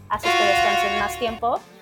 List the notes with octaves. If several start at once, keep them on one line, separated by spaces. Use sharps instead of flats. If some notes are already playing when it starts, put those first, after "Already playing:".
F4 F#4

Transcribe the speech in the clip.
haces que descansen más tiempo.